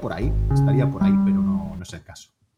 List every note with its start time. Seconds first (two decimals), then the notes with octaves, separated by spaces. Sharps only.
0.22 G#1
0.50 C#3
1.01 G3